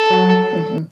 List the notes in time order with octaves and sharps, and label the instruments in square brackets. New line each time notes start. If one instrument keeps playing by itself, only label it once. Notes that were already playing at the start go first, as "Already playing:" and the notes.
Already playing: [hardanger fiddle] A4
[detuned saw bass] F#3